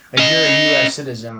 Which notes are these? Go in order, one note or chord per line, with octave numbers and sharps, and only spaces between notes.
C#4 D#5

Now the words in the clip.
If you're a U.S. citizen,